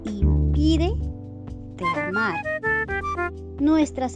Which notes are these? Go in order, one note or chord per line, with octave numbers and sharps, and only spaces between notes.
D2
C6
D4
F6
G#5
D#5
A4
G4
D6
F4